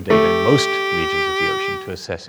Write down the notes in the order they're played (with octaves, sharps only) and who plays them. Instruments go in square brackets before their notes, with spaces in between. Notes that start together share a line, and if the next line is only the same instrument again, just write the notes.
[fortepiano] A3 [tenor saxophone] G4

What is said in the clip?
data in most regions of the ocean to assess